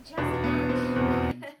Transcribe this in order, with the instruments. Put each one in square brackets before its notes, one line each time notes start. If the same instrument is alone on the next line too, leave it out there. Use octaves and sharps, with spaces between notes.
[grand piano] E2 B2 D4
B3
C4
E2 B2